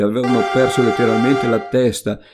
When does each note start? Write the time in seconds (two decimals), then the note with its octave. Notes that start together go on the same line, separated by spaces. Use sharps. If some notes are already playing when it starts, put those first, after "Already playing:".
0.24 G4 F5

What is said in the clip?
avevano perso letteralmente la testa